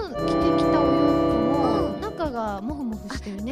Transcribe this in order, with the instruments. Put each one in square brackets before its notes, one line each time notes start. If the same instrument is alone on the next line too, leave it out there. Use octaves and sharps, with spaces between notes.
[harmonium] G2 C#3 E3 D5